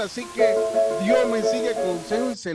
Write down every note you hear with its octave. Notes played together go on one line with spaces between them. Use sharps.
F4
A4 C#5 E5
F4
A4 C#5 E5
F4
A4 C#5 E5
F4
A4 C#5 E5
E4
G#4 C#5 F5
E4
G#4 C#5 F5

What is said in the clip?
Así que Dios me sigue consejo y se